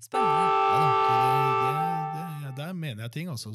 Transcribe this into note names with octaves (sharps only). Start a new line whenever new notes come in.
G4 A4